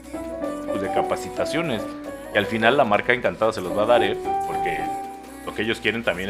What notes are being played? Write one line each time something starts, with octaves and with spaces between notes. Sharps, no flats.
E4 E5
C#5
D4 D5
D4 D5
G5
F#4 F#5
E4 E5
D4 D5
C#5
C#5
B4
B4
C#5
D4 D5
G5
F#4 F#5
G4 G5
G4 G5
G4 G5